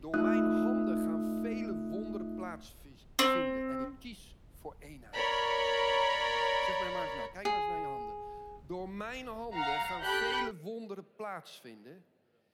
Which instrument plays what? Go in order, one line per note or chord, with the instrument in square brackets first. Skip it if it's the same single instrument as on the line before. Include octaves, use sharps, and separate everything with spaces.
[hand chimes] A3 D#4 F4 E5 D#6 F#6
[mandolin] C4
[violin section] A#4 C#5 D5 A#5 B5
[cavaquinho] G#4
[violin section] F5 F#5 A#5
G4 A4 B5 F#6 G6